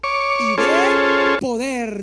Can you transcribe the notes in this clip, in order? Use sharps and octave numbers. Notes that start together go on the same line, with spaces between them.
C#5 C#6 D6
C#4 F4 G#4 A4 C5 C#5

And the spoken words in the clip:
y de poder.